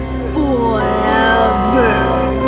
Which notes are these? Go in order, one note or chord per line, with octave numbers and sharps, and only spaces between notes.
F#3 B3 B5